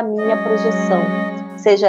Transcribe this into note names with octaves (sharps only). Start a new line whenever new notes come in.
F#3 G#3 C#4 D#5